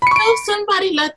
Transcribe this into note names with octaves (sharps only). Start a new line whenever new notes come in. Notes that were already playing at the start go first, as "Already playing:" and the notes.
B5 C#6 C#7 D7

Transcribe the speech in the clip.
yourself somebody